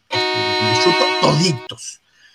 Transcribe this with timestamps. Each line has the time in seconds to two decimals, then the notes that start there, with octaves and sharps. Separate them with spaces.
0.11 D#4 F#4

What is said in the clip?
Este, me los chuto toditos.